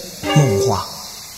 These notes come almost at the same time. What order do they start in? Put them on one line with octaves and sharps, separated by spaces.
D4 G4 C#5